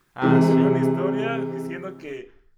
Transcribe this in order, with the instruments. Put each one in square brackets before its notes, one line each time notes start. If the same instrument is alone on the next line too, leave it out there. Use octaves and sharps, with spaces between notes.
[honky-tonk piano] C3 E3 G#3